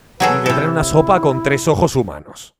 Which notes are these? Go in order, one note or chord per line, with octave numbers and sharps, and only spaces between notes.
F#3 G#4 A4 B4
C3 E4 A4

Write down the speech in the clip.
y le traen una sopa con tres ojos humanos.